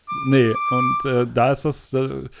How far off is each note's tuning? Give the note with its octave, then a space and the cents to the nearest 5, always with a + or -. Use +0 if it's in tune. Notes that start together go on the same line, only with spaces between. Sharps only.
D6 +25
D6 +5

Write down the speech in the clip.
nee, und äh, da ist das, äh,